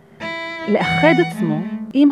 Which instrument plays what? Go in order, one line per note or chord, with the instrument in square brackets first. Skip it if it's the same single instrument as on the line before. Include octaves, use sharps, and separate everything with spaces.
[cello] E4
E3 F#5
G#3 A3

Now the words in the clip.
לאחד עצמו עם